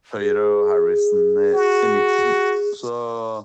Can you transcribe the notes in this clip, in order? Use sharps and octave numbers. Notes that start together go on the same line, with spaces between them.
G#4
F#4